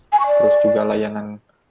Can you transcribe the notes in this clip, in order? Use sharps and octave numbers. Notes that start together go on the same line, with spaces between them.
G#5
C#6
D5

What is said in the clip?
terus juga layanan